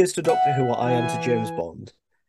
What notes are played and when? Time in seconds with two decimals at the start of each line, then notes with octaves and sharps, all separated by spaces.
0.24 E5 F#5
0.82 E3 G#5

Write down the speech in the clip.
is to Doctor Who what I am to James Bond,